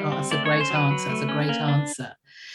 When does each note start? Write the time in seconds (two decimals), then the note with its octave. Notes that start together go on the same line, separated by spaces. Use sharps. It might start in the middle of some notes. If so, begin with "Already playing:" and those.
Already playing: G3
0.12 C4
0.31 A3 D5
0.46 C#5
0.51 C#4
0.61 C5
0.71 F#3 B4
0.91 F#3
1.09 A3
1.29 C#4
1.49 A#3
1.68 D4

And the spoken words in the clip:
That's a great answer. That's a great answer.